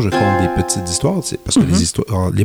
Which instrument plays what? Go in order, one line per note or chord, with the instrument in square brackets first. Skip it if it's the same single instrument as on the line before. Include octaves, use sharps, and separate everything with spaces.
[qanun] C4 F4 C5 G#5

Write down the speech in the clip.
Je compte des petites histoires, parce que les, mhm. histoires, les